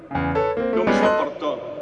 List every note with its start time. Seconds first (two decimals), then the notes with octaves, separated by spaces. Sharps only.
0.11 E2 C#3
0.35 A4 B4 C#5
0.57 A#3 C4
0.73 A3
0.87 G3 G#3 B3 C#4 D5
1.02 A4 D#5 C6 F#6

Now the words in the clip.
Jo, my jsme parta